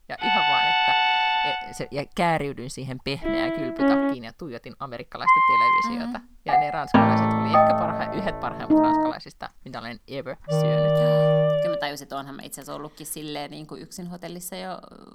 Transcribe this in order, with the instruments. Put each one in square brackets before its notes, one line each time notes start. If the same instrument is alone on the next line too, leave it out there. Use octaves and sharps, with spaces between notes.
[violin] F#5 A5
[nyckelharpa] E4
C#4
[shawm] C6
[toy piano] F#5 G#5
[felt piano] A1 [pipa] G3 A3 A#3
[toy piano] D#5 G5 D#6
[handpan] D#4
[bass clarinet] D#3 [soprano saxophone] D5